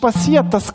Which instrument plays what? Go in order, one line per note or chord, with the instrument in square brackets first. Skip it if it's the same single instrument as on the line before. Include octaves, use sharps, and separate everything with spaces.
[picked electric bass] F3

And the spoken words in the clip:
passiert, dass